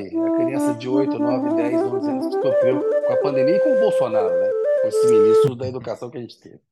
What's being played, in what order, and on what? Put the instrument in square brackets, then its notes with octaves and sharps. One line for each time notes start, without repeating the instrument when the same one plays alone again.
[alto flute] E4
D4
D4
D4
D4
C4
D4
E4
D4
E4
G4
G4
D4
C4
E4
G4
C5
D5
C5
D4
A4
D5
D5
C5
G4
C5
C5
A4
C5
A4
D5
C5
A4